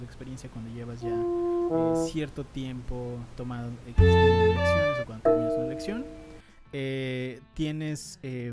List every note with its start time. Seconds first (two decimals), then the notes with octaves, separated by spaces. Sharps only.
1.03 F4
1.70 E3
3.98 F2 A4 A5
4.58 D5
5.25 D#4 A#4 E5